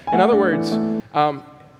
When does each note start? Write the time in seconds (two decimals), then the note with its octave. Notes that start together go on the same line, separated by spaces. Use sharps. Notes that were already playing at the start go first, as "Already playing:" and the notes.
0.07 G#5
0.13 A3 F#5
0.32 D4
0.52 E3
0.72 A3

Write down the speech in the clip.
In other words, um,